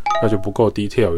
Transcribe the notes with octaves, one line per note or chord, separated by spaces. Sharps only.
E5 G#5 D#6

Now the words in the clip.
那就不够 detail。